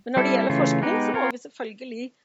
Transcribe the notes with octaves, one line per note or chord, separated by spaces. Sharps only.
G3 C4 E4 A4
C#3 E3 A3 C#4 F4
G#3 B3 D#4 G4 B4
C4 F4 A#4 C#5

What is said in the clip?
Men når det gjelder forskning, så må vi selvfølgelig